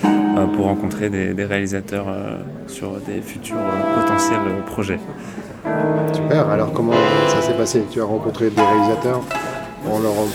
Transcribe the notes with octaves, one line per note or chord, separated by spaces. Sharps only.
G#3 D#4 F#5
G2 E4
D#3 A3 D4 E4
D3 C4 E4 F4 G#4 B4
F4 F5 G#5 B5
G#4 E5